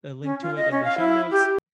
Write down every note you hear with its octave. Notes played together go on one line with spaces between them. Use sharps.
C#4
F4
D#5
C#4
F5
E4
G4